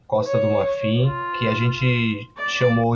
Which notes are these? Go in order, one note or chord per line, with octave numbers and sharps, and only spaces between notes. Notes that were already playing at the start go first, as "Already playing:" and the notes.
C#5
F4
D5